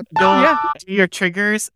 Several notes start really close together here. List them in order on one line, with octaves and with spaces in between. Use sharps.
A5 F#6 E6 D6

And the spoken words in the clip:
You'll Yeah. do your triggers.